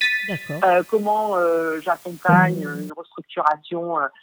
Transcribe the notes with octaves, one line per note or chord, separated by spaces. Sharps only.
A6 B6 D#7
E3 F#3